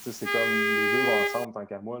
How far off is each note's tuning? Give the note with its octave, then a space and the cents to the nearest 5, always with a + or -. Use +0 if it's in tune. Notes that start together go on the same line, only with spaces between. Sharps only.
G#4 -35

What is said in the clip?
C'est comme les deux vont ensemble, tant qu'à moi.